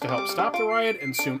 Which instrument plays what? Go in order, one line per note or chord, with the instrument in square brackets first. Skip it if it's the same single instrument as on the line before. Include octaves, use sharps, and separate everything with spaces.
[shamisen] D4
[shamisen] C4 [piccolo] D6
[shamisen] G3
G3
D4
[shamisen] F4 [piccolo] D7
[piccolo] C7
D7
C7
[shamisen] D4 [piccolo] D7